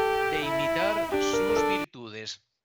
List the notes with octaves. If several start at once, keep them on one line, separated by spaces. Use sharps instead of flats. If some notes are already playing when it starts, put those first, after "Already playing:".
Already playing: G4 A4
E4
D4 G4
A#4
A#4
A4